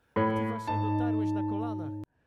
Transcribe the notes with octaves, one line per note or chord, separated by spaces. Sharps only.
A2 A4 C#5 B5
G#2 D#4 A5